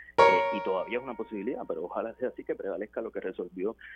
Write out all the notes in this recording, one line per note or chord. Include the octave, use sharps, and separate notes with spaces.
A#4 C#5